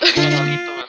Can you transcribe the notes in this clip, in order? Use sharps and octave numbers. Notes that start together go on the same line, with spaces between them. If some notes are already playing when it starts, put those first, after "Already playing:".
D3 F4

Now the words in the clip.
dengan hal itu